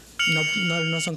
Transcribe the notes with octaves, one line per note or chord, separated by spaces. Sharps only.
F6 C#7 F7 F#7